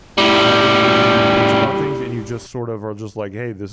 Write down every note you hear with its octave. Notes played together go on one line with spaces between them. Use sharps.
A2 G3